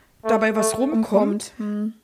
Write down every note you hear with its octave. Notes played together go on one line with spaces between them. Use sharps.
A3
A3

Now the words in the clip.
dabei was rumkommt, Umkommt, hm.